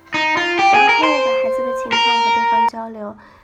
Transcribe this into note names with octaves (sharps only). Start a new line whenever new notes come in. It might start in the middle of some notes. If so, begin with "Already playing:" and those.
D#4
F4
G4
G#4
A#4
C5
A#4